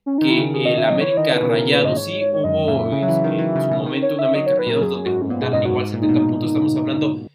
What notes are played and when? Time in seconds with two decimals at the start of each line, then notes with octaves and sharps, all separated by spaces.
0.06 C#4
0.18 D#3 D#4
0.30 E4
0.38 C#3
0.54 C#3 G#4
0.65 B2 D#5
0.78 A#2 E5
0.90 F#3 D#5
1.01 E3 C#5
1.17 D#3 D#5
1.33 C#3 B4
1.42 B2
1.49 C#3 A#4
1.61 B2
1.72 A#2 B4
1.84 G#2 D#5
1.97 C#5
2.21 C#5
2.34 C#5
2.44 F#2 D#5
2.68 A#2 E5
2.92 C#3
3.03 F#3
3.08 E3
3.24 D#3
3.39 E3
3.55 C#3
3.71 B2
3.86 D#3
4.02 C#5
4.19 E5
4.34 F#3 D#5
4.47 C#5
4.59 B4
4.67 A#2 A#4
4.81 F#2 G#4
5.06 G#2 F#4
5.22 C#4
5.30 A#2 B3
5.42 B2 G#4
5.53 G#2 D#5
5.65 F#2 F#4
5.77 G#2
5.94 A#2
6.01 D#4
6.09 B2